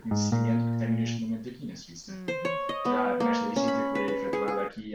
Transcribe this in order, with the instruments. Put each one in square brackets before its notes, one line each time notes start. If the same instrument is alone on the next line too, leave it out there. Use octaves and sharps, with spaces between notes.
[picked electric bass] G#2
A#2
[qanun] C5
C#5
D#5
B3
A#3
C#4
B5
B4
B4
G#4
G#4